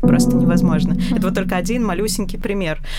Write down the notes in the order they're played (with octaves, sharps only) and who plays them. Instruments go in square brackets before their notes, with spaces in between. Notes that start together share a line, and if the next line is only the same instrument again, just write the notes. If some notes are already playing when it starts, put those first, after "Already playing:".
[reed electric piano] C#3 F3 F#3 A#3 B3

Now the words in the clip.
просто невозможно. Mm-hmm. Это вот только один малюсенький пример,